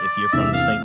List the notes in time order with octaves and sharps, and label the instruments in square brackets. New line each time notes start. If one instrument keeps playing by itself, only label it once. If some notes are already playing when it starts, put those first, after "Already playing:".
Already playing: [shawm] D5
[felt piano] E2 C3 E3 A3 C4 [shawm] E5
[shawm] F5